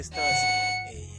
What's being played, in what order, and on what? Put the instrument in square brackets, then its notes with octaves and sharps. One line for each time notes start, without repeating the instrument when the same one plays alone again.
[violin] F#5 C#7